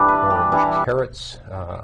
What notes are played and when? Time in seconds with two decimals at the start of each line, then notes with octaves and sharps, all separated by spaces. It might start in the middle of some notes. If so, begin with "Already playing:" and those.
Already playing: E3 G3 D4 D5 E5
0.08 B4
0.30 G4
0.52 E3 G3 D4 E4